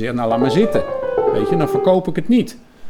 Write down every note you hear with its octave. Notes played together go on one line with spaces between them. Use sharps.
C#5
A4
D5
C#5
C5
B4
A4
G#4
G4
G#4
G4
G#4